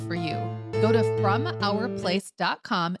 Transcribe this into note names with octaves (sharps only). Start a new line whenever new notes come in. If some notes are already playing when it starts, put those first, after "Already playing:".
Already playing: A2
F4
A2
A2 A4
A2
G3
G3